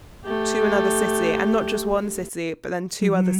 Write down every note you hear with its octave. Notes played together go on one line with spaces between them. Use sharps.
A3 G4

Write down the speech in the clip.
to another city and not just one city but then 2 other mm-hmm.